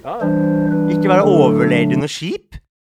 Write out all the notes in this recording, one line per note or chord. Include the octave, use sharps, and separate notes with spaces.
E3 G3 D4 C5
B4
D3 F#3 A3 D4 A4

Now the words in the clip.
Ja, ja. Ikke være overlegen og kjip.